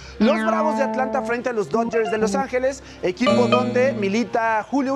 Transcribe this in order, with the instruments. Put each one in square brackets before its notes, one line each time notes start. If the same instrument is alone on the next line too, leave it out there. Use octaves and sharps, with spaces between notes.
[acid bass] A3
[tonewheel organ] A#3
E5
F5
G3
[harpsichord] A#2 G#3 [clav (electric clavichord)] D5
[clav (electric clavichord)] D#5